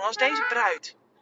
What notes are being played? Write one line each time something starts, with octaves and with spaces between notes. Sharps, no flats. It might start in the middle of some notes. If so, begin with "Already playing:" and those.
G#4
A4
B4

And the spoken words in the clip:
Als deze bruid